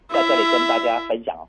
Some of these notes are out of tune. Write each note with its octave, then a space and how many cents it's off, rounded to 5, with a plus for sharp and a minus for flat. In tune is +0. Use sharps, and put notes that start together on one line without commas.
E4 +25 E5 +10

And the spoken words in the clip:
在这里跟大家分享。